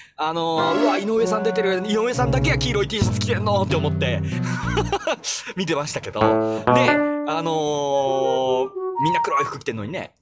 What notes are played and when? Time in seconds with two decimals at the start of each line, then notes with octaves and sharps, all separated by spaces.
0.56 C4 D4 F4 G4 C#5 E5
1.19 F#3
2.12 B1 C#3
3.01 G2 A#2 A3
3.69 F#2 C3 D#3 F#3
4.32 B2 F3 F#3
4.63 A#1
6.21 A2
6.67 B2
6.88 D4
7.91 C#5
8.06 F#4
8.22 A#4
8.46 G4
8.74 F#4
8.95 A#5
9.30 C#6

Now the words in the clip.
あのー、うわ、井上さん出てる。井上さんだけは黄色い T シャツ着てんのって思って 見てましたけど。で、あのー、みんな黒い服着てんのにね。